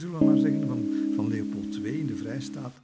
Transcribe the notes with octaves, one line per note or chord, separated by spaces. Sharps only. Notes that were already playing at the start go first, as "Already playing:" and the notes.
G#3 C#4 D#4